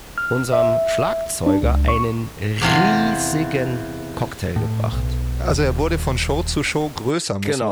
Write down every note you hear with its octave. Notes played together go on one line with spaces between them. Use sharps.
F6
E5
D4
C#2
C#6
E2 C3 F4 C6
A2
B1
D#1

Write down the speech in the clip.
unserem Schlagzeuger einen riesigen Cocktail gebracht. Also er wurde von Show zu Show größer, muss Genau.